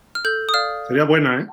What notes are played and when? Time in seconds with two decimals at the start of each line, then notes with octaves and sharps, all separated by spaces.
0.15 F6
0.25 A4 G6
0.49 D#6
0.54 D5 F5 F6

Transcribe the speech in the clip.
Sería buena, ¿eh?